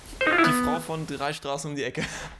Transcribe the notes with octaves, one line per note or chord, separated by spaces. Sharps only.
C5
D#4
F4
E4
B3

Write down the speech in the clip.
die Frau von drei Straßen um die Ecke.